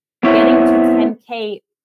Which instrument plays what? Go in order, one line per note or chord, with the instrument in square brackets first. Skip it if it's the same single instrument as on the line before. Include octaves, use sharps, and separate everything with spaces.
[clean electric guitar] B3 C4 E4 C#5